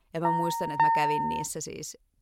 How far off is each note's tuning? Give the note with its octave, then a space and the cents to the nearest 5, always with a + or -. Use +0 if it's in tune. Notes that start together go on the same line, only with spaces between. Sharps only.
A#5 -15
A#5 -40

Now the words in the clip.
Ja mä muistan, että mä kävin niissä siis